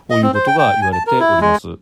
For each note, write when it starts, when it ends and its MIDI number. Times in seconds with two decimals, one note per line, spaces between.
0.10 0.21 75
0.22 0.31 60
0.34 0.47 72
0.47 0.57 79
0.59 0.80 79
0.82 0.88 80
0.93 1.03 81
1.07 1.19 70
1.20 1.39 64
1.41 1.56 56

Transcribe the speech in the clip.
いうことが言われております。